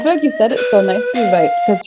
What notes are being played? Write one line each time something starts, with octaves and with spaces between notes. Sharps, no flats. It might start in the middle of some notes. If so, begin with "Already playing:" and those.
Already playing: D#5
D5
B4
F5